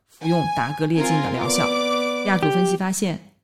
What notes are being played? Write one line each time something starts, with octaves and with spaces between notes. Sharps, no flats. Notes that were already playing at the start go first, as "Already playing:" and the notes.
G#5
C4 F4 A#4 G#5
B3 D5 D6
G4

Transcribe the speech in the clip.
服用达格列净的疗效。亚组分析发现，